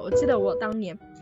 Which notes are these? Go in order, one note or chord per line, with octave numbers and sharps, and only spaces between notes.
B4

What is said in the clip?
我记得我当年